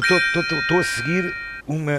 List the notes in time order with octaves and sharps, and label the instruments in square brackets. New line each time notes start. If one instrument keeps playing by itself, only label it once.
[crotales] F6 G6 A#6 D7 D#7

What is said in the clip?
estou a seguir uma,